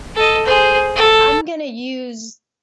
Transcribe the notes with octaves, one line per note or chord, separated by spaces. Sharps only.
A4 D#5
G#4 C5
A4